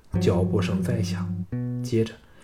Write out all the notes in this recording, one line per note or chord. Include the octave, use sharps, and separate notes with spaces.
G2 F3 F#3
B2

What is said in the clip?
脚步声再响，接着